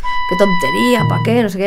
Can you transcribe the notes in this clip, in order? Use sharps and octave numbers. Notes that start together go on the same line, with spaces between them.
B5
A#2 D#3